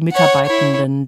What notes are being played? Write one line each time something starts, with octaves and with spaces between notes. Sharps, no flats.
C#5 F#5
E4 C#5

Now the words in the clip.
Mitarbeitenden